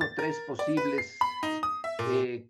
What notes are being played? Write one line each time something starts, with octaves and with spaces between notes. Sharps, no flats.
A6
A#4
D5
B4
C7
B5
D#4
D#6
E5
A#2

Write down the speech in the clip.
o tres posibles eh,